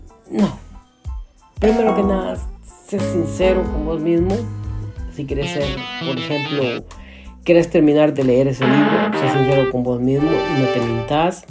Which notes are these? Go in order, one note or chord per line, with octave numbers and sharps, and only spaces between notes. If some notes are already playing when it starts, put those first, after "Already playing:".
A#3 B3 A#4 E5 F#5
F#3 E4 B4 G5 C#6
G#2 G#3 C#4
A1 G#3 B3 A4
G#2
F3
F#3
B3
E3
E3
A4
D#3
A#2
G#3 A3
D#3 G4
G4
G4 A4 D5